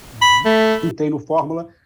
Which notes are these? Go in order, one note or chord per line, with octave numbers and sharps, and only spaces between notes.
B5
A3